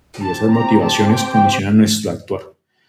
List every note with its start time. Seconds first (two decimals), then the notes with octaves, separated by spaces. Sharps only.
0.22 C4 G4 A5
0.52 A#5
0.82 A5
1.11 G5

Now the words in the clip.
y esas motivaciones condicionan nuestro actuar.